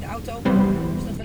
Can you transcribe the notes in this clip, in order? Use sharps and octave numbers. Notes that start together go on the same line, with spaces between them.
C3 E3 G3 B3 C5